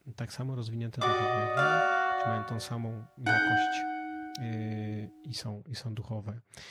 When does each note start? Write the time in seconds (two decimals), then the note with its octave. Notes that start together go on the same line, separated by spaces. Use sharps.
1.01 F#4 D5 D#5 D6
1.57 F#4 D5 F5
3.26 D#4 F#5 G6